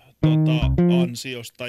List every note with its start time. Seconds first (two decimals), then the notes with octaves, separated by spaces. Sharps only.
0.23 D#3
0.62 C2
0.78 F3